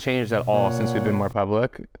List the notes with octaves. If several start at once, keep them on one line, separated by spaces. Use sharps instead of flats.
B2
A#2 C#5 F#5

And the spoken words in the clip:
changed at all since we've been more public.